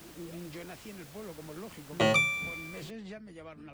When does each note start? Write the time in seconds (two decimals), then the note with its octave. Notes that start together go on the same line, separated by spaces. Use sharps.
2.00 A2
2.14 D6